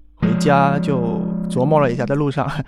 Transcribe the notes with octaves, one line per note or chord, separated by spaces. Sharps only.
F3 G#3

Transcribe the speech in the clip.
回家就琢磨了一下，在路上，